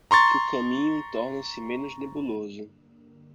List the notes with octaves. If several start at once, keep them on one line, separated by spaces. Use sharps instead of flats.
A#5 C6 C#6 A6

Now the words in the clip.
que o caminho torna-se menos nebuloso,